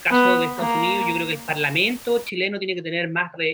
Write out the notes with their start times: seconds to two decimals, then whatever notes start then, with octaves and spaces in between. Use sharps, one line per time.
0.11 B3
0.60 A#3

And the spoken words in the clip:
caso de Estados Unidos, yo creo que el Parlamento chileno tiene que tener más